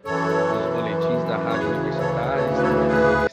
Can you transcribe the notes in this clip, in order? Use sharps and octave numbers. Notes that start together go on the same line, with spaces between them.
F#2 E3 A4 C#5
C#5
D2 C#3 E3 G#4 B4
A4 C#5
A4 C#5
B4
A4 C#5
G#4 B4